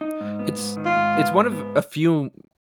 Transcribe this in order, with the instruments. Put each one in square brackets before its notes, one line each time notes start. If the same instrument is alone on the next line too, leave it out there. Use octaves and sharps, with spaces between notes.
[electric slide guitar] D#4
G#2
B3
G#2
D#3
[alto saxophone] F4
[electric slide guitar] G#2
B3
G#2
B3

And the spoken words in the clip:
It's it's one of a few